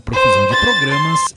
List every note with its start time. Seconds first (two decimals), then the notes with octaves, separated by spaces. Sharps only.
0.13 C5
0.53 A6
0.91 C6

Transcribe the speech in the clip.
profusão de programas